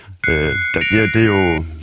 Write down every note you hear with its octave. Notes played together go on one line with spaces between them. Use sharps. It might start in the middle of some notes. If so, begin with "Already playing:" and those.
F#6 C7 C#7
A#6 D7 F7